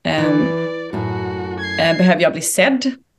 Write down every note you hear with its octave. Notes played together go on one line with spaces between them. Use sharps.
E3 D5
F#2 A2 F#4
G#6 C7